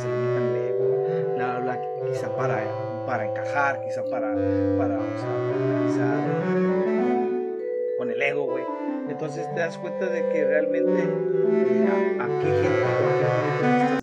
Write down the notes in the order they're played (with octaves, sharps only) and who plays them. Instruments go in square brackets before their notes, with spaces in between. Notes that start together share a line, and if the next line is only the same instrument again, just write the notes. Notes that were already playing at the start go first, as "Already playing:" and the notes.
Already playing: [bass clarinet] B2
[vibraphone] D5
D5
B4
G4
[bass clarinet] C3 [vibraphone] G4
[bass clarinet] D3
E3
D3
[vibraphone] B4
[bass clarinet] C3 [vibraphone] C5
[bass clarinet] A2
C3
A2
[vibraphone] C5
D5
C5
D4
[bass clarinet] G2
[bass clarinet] A2 [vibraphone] E4
[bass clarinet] B2
[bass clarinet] C3 [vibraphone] D4
[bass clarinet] B2
[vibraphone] E4
[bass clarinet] C3
[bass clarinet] D3 [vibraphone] E4
[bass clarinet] E3
[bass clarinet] F#3 [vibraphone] F#4
[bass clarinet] F#3
[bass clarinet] G3 [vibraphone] A4
[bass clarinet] A3
B3
[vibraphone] A4
B4
A4
C5
[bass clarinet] E4 [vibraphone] D5
[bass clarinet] D4
C4
D3
D3
D3
G3
[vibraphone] D5
C5
B4
C5
D5
C5
D4
F#4
[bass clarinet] F#3 [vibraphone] G4
[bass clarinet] E3
[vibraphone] F#4
[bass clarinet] E3 [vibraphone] G4
[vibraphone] F#4
[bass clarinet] A3 [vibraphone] E4
[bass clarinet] A3 [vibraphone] E4
[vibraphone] F#4
[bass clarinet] G3
[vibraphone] G4
A4
[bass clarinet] D3 [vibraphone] F#4
[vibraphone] F#4
[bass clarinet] G2 [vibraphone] B4
[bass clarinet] A2 [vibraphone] C5
[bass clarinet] B2
[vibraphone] C5
[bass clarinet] D3
[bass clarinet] B2 [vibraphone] D5
[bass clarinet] D3
[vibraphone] B4
[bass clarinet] B3
[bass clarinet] C4 [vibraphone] A4